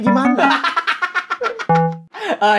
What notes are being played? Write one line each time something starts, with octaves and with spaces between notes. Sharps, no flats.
G3
B3
C#4
E3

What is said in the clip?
gimana? Ah,